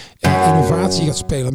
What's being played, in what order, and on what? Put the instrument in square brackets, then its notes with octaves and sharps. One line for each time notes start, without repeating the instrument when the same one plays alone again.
[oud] F#2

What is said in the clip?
innovatie gaat spelen.